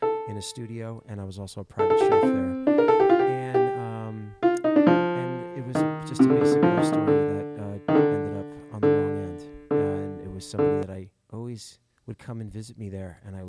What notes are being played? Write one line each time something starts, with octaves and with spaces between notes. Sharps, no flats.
A4
A4
A4
G4
A4
C4
D4
A#4
A4
G4
F4
G4
G4
F4
D#4
D4
F3
D#3
C3
D3
D3
D3
F3
D#3
D#3
D3
D#3
D3
D3
D3
D3